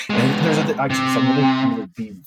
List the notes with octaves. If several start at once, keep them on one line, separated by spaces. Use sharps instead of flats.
G#3 B3
C3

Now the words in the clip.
And there's a th- so I'm gonna I'm gonna be